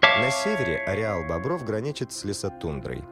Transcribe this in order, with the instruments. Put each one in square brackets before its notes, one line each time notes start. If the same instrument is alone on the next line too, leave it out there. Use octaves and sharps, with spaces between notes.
[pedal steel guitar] C#5 E5 F5 A5 D6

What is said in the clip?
На севере ареал бобров граничит с лесотундрой,